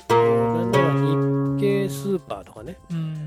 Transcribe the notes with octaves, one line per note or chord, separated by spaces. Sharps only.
A#2 A#3
C#3 C#4